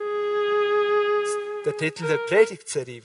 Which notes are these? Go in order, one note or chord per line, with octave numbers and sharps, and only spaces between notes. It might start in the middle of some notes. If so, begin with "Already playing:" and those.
Already playing: G#4
A#4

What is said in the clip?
Der Titel der Predigtserie,